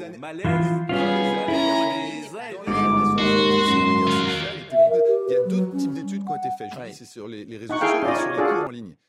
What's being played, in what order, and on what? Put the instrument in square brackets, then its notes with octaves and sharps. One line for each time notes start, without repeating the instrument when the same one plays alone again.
[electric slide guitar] E3 F3 F4
[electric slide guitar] G3 C#4 F4 [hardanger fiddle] B3 G#4
[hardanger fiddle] C#4 A#5 [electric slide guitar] E4
[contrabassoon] G1 [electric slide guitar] G#2 [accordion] D6
[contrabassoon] D#2 [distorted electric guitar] F#4 [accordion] C6
[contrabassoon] F#2
[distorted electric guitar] D#3 F5
[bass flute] E5
A#4
G4
B4
F#3
C#4
G3
F#5
[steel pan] D#4 F#5 C#6
E4 G#4 A4 F5 G5
C#4 D#4 F4 D5 D#5
C#5
D4 F4 F#4 G#4 A4 D5